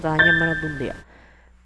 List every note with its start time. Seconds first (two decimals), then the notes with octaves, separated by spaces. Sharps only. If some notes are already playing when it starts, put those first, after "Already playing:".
0.19 G6 A6